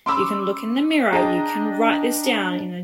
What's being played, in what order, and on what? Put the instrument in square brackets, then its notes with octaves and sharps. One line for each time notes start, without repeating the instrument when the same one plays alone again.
[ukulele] C#4 B5 [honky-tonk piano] C6 D6 E6
[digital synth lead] D4 [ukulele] G#4 A5 [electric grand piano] D#5 G5 A#5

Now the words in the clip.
You can look in the mirror, you can write this down in a